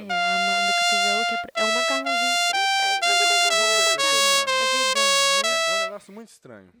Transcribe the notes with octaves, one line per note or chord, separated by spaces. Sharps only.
F5
E5
F5
G5
F5
E5
C#5
C5
C#5
E5